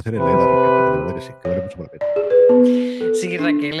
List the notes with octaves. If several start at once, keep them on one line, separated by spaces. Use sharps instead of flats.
C3 B4
C#5
D5
G#4
B4
B3
A4
D4